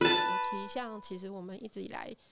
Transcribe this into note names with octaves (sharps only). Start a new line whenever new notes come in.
B4 A5